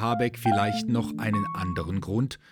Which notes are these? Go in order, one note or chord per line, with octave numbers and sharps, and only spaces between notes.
A#2 F5
A#2
G5
A3 F5
A3
D4
E3
E3 C#6
E3
C#3
C#3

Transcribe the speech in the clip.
Habeck vielleicht noch einen anderen Grund,